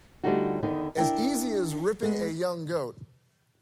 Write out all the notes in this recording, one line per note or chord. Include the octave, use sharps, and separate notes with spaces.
D3 G3 A3 D#4 F4 F#4
E2 D3 D#3 B3 D#4
D4 E4 A#4 G5
G#3 B3